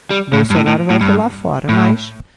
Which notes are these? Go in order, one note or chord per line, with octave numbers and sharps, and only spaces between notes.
G3
A2
G2
A2
A2
A2
G2
A2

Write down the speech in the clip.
Bolsonaro vai pular fora, mas